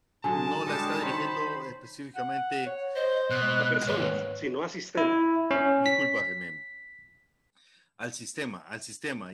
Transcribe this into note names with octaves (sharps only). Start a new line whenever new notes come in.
D3 F#3 G#3 G#5 A5
G3 G#3 D4 A4 D#5
D#3 C5 C#5 B5
F#5
C#5
C5 D#5
B2 F#6
G#3
D#2 G#2 B4 C#5
E4
C#4
B6